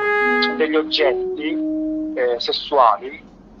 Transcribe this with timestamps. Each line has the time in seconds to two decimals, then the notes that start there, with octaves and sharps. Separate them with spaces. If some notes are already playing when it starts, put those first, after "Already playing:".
Already playing: G#4
0.22 B3
0.60 D#4
0.99 F#4
1.36 D#4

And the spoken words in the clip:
degli oggetti eh, sessuali